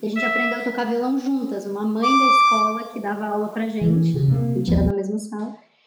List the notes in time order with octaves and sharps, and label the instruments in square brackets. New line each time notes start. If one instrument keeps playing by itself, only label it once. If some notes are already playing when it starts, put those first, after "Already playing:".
[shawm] E5
[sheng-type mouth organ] D6
[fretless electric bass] E3
C#3
C3 A#3
A#1 D#2 F3 B3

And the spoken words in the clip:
E a gente aprendeu a tocar violão juntas. Uma mãe da escola que dava aula pra gente, a gente era da mesma sala.